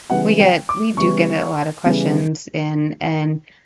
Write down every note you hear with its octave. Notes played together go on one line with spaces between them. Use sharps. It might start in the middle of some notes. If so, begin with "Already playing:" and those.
C#3 E3 G3 B3 F#5
G5
D6
C#3 E3 G3 B3 C#6
C#3 E3 G3 B3